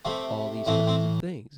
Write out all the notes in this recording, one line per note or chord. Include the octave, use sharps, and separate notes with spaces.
C3 A3 C4
A2 E3 A3 C4
C4